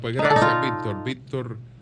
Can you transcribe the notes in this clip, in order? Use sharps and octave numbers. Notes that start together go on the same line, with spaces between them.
D#4
D5
A4
D#4
F4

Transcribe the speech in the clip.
pues gracias, Víctor. Víctor.